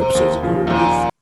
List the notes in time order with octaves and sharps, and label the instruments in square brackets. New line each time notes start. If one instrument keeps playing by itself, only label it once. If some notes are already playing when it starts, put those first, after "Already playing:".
Already playing: [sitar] C3
[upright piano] D#2
C#3 F3
[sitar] G#2
[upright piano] D#2 [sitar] A#2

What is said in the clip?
episodes ago, with